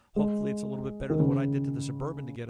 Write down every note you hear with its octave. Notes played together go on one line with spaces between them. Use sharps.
G#3
D#3
C#3